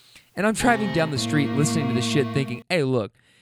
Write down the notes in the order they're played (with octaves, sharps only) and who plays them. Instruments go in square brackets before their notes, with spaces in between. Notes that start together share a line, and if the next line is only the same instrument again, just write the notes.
[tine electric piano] C3 [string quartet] A3 [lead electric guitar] C5 G#5
[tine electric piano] A2 [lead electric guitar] A3 [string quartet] A#3